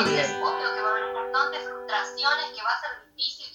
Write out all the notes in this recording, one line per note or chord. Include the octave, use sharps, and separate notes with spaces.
B3 G4